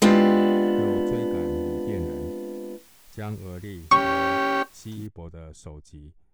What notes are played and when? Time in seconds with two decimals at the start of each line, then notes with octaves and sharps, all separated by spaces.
0.02 G#3 B3 C4 D4 F4 G4
3.92 C#4 G4 C#6